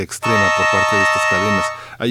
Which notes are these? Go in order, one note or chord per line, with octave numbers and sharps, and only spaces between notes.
D#5 A5 A#5 C#6 E6